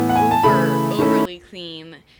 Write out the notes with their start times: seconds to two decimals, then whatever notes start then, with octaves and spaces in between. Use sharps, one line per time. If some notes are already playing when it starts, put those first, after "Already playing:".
Already playing: A2 E3 B3
0.09 F#5
0.15 G#5
0.31 A5
0.43 C#3 E3 A3 E4 B5
0.99 D#3 A3 C#4 E4